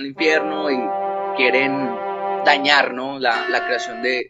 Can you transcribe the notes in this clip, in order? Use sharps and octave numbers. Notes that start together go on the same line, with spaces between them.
F3 G3
F4 F#4 E5 E6